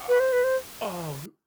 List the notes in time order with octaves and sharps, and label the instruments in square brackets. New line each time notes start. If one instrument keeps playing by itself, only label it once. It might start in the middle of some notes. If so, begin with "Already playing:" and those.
[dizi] B4
C5
B4
C5